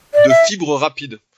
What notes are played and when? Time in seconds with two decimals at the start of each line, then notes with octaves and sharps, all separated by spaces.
0.14 D5
0.29 E5